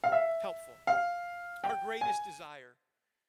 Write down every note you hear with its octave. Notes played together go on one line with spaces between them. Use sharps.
F5
E5
F5
G5
G#5